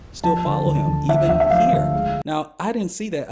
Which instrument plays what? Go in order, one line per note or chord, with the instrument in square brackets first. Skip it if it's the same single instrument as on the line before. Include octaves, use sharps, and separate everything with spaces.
[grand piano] F3 A5
D3
D2
D2
D2 E5
D2 E5
E5
F3 F5
D2
G#3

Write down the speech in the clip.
still follow him, even here. Now, I didn't see that.